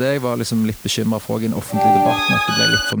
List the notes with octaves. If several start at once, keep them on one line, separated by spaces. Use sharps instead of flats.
D4 G4
G#5 D#6
F#6